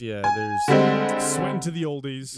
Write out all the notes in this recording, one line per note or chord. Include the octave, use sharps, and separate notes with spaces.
G#5
D3 G3 G#3 C4